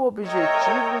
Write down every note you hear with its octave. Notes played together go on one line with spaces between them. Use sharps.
A#4 C#5 D#5 E5 G5 A#5